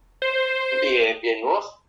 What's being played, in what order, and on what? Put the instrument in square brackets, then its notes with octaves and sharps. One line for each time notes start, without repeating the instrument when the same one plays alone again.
[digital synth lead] C5